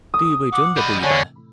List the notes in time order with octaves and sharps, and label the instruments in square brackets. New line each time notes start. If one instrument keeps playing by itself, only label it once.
[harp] D#6
[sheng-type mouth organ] F#5 [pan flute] D6
[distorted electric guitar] G3 D#5 [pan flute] B5
[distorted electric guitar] D3 [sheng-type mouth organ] C#5 G#5 A5 [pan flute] D5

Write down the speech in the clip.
地位真的不一般。